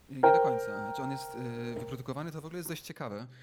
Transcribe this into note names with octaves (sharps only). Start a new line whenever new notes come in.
A#4 C5 G5